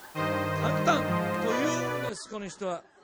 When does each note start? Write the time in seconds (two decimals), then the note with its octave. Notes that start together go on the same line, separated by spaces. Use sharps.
0.14 G2 D#3 C5 D#5
0.59 G2 D#3
1.04 G#2 F3
1.49 B2 B4 D5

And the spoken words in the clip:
簡単というんです、この人は。